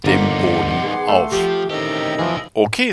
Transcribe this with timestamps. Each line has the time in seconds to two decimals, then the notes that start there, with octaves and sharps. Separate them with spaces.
0.04 G1 G3 A#3 D#4 F#5 C6 D6
0.82 D#3 B3 G#4
1.09 A3
1.33 F3 G4
1.70 A2 C3 D#3 C#4 G4 D#5 E6
2.19 E3 F3 E4 G#4